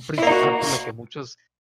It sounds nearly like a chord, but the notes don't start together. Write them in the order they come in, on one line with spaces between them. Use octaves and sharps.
E4 A#3 D#4 F#4